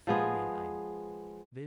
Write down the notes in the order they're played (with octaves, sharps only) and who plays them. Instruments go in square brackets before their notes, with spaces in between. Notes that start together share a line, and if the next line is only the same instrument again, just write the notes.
[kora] F3 G#3 B3 G#4